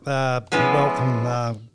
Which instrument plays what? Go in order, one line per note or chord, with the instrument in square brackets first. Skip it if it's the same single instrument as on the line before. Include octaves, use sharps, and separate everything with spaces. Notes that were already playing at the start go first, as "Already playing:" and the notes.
[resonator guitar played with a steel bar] F3 G#3 B3 C#4 E4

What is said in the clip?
Uh, welcome uh,